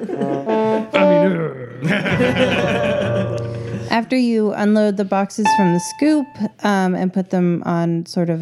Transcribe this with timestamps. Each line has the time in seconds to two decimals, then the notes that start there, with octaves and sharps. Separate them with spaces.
0.16 C#3
0.47 A3
0.93 D4
1.84 F#3 B3
2.09 G1 F#2 B2 G#4 F#5 B6
2.54 D5 C#6
3.03 A#2
5.45 A5